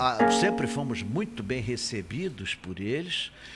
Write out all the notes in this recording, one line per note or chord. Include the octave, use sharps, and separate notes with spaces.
A#3 C#4 G#4 A#4 F5 G#5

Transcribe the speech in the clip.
a- sempre fomos muito bem recebidos por eles.